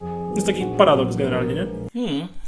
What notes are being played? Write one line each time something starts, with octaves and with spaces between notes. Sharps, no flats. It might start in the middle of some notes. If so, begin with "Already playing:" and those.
Already playing: F2 G#4
D#3 F#3 B3
A#1 F#4
A#2 F#3 B3
B4
A#1 A#4
A#2 G#3